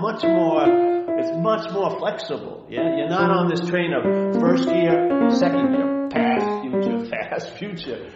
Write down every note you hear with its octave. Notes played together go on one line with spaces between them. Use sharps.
E4
E4
F4
E4
E4
F3
G3
A#3
C4
E4
F4
C#4
A#3
C4
C#4
C#4
C4
C#4
A#3
G#3
G3
A#3